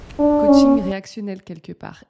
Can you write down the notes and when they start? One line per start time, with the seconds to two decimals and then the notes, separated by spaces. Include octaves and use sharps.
0.19 D4
0.48 C#4